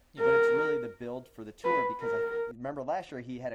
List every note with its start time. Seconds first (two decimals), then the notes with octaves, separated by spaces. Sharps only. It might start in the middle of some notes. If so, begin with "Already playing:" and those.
0.19 A#4
1.64 B4
2.02 A#4